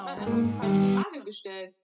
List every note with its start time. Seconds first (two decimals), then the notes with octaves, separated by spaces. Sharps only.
0.17 G#3
0.26 G#2 A#3
0.45 G#2
0.62 D#3 G3
0.80 B3